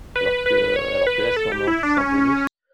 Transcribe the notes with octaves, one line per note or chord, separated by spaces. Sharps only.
B4
B4
C#5
B4
A4
G4
E4
D4
C#4